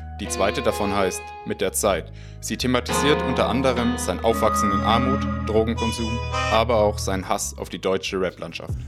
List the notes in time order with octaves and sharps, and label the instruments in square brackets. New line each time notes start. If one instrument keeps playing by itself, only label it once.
[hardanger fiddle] B3 F4
G#4
[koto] D#3 F3 G#3 B3
B3
[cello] G#3 C#4 [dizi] D#6
[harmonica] B4
C4 B4 D#5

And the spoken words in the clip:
Die zweite davon heißt Mit der Zeit. Sie thematisiert unter anderem sein Aufwachsen in Armut, Drogenkonsum, aber auch seinen Hass auf die deutsche Rap-Landschaft.